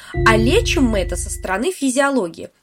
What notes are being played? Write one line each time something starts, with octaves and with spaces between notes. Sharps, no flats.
G1 D2 C3 F4 B6